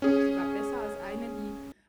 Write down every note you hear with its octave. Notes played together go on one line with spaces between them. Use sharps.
C#4 G#4